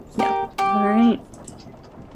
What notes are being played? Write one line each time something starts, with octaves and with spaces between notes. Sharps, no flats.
G4 A#4
G4 D6